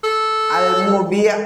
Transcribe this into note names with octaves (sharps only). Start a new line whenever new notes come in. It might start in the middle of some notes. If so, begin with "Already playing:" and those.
A4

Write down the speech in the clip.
al-mubi'